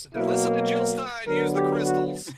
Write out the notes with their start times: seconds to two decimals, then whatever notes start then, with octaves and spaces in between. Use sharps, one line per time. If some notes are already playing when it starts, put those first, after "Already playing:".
0.14 B2 F#3 A#3 E4
0.43 A#4
1.27 D3 F#3 B3 A#4
1.55 G4
1.84 F#4